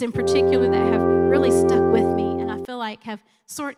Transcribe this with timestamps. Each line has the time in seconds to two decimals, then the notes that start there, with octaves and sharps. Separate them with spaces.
0.15 F2 G4